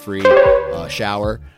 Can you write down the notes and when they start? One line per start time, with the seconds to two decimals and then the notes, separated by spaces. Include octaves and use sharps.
0.25 C5
0.31 G4
0.37 C#5
0.43 B4